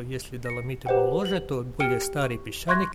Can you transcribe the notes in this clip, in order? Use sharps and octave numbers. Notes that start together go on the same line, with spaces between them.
A#6 C#7
G4 B4 C5 D#5 F#5 G5
F#7
G4 G5 F6 C#7 D7 G7
C#6
E5 C6 C#6 F#6 G#6 A#6